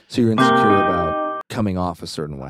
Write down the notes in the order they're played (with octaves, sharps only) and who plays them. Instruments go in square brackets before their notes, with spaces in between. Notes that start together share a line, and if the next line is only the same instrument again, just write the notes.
[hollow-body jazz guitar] C3 A#3 [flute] G4 [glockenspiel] D6 G6 G7
[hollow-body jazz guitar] D#4